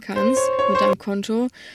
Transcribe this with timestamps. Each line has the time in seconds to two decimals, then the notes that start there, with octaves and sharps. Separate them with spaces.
0.16 C5
0.37 C#5
0.59 C#5
0.75 C5